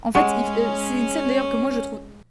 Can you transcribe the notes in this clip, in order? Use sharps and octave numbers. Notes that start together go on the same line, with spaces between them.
G#3 C#4 F#5 C#6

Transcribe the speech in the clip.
En fait, euh, c'est une scène d'ailleurs que moi je trouve